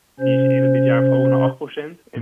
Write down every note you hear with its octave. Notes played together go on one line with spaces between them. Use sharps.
C3 C#4 C5